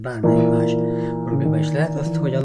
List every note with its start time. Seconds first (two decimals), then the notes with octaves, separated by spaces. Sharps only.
0.23 A#2 E3 A#3 E4
1.33 C#3
1.46 D#3
2.06 E3